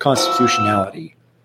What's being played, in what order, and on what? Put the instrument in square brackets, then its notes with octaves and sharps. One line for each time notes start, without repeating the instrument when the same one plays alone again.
[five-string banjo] F3 F#4 B4 [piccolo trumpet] E6